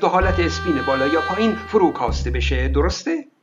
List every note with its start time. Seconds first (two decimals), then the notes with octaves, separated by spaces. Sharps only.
0.21 E2 G4
2.08 C#2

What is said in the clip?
دو حالت اسپین بالا یا پایین فرو کاسته بشه درسته؟